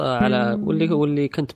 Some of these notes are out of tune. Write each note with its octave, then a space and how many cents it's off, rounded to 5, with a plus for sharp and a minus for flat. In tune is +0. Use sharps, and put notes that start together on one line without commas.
G#3 +5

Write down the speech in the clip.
على واللي واللي كنت